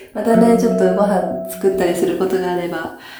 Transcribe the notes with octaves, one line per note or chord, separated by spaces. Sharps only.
F#3 E5